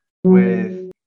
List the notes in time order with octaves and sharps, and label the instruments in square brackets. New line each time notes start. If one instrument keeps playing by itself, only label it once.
[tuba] F#3